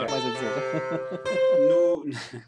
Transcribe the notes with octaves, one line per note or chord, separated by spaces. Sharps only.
A4
C3
C5